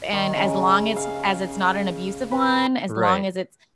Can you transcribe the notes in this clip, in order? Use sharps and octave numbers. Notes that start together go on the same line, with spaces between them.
D#3
C#3
F5
B4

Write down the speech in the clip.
And as long as as it's not an abusive one, as long as it's,